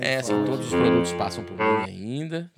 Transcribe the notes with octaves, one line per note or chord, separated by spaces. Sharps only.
G#2
F2
A2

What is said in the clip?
De É, assim, todos que- os produtos passam por mim ainda.